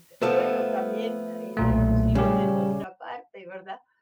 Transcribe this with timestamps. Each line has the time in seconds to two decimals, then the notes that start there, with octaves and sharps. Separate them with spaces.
0.22 F3 A3 B3
1.57 B1 A#2 A3
2.15 C#3 G3 G4